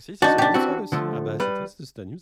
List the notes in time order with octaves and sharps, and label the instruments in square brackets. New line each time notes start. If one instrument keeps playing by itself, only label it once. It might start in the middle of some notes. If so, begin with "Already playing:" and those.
[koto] D4 D#4 [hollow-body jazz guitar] F#4
[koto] D4 G4
[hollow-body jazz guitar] E3 C4 F#4
D3 F3 A3
G3 B4